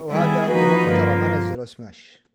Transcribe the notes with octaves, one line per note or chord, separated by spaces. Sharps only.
D#3 G3 B3 E4 G#4
F3 A#3 D#4 F#4 B4
G2 D3 F3 A#3